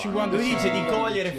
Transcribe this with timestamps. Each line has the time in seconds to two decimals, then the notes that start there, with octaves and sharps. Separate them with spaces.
0.11 A#3 C#4
0.49 B3 C#5 E5 F5 A#5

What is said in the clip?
50 Lui dice di 50, cogliere 50.